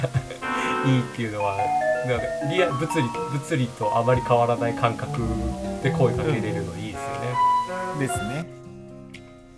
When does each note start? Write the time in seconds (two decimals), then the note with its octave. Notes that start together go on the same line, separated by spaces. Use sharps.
0.42 D2 B2 C4
1.40 A5
1.59 F#5
1.81 D#5
1.95 B4
2.19 E5
2.41 D4
2.58 E6
2.71 C#6
2.90 A#5
3.15 A#4
3.83 A#5
4.58 C#4
5.05 D3
5.19 C2
5.35 C2
5.51 G3
5.82 E3
6.05 B2
6.20 A#2
6.47 E3
6.93 C#3
7.33 B5
7.67 F#3
8.08 F5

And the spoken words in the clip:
いいっていうのはなんかリア物理物理とあまり変わらない感覚で声かけれるのでいいですよね。ですね。